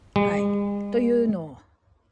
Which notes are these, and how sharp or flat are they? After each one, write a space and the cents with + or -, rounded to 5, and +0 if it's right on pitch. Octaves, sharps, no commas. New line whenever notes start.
G#3 -45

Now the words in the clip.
はい。というの